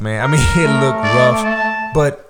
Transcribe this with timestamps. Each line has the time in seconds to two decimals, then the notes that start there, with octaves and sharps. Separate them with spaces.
0.21 A#4
0.63 A3
1.04 D5
1.43 A5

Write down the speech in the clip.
man. I mean, it looked rough, but